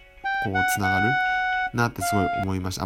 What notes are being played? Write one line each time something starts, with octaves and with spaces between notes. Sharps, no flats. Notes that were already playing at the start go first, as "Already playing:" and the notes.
G5
F#5
F#5
F5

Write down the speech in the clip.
こうつながるなってすごい思いました。